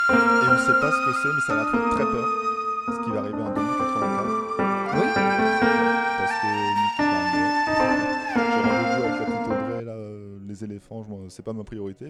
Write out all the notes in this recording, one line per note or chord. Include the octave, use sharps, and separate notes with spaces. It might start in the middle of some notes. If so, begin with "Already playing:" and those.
Already playing: F6
C4
A#3
C4
D#6
F6
D4 D#6
A#3
A3
A#3
C4
D4
C4
D4 D6
C4
G3
A3
G3
F5
A3 G5
G3
A3
A#3
A5
A#5
A#5
D4 A5
D4
D#4
C4
D4
A#3 F5
A#3
C4
D4
A#3
C4